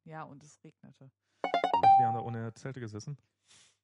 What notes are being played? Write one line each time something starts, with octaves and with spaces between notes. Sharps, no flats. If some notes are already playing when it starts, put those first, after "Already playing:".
F#5
F5
F#5
A#5
G5